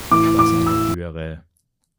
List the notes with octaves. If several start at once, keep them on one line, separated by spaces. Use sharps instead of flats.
A2 E3 D6
D6
E6